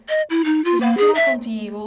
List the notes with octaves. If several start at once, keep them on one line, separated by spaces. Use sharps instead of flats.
D#5
E4
D#4
F4
A#3
G#4
E5